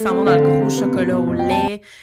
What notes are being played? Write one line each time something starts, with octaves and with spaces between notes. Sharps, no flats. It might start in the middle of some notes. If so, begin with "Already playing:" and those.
Already playing: A3
C4
D3 F5
C4
C3
B3
B2
B2
F2
C4 G5
A5